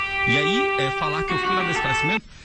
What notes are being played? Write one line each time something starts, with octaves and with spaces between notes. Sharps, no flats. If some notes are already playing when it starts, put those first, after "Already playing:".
Already playing: G4
F#4
F#4
G4
A4